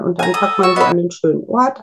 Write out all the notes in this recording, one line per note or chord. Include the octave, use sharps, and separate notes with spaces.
G#5 A#5
A4 D#6
C#6 E6
B3 D#5 B5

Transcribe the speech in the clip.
und dann packt man die an den schönen Ort.